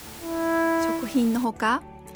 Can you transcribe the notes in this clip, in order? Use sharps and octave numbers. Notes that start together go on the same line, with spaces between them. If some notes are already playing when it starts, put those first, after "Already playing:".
E4